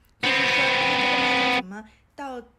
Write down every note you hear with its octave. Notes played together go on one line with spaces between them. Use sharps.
B3 C4